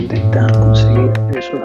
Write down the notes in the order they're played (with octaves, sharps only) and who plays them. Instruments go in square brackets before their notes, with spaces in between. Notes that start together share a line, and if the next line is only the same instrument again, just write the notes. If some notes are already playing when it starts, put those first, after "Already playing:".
[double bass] A2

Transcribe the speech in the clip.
intentar conseguir esos